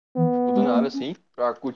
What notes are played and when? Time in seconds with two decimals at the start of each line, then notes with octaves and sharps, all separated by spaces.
0.16 E3 B3
0.55 G#3
0.74 A#3
0.93 C#4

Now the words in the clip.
tipo, do nada assim, pra,